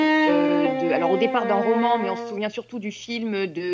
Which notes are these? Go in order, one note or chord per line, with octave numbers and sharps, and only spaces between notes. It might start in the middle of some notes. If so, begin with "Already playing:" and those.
Already playing: D#4
D4
C4
A#3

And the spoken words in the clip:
euh, de, alors au départ d'un roman, mais on se souvient surtout du film de-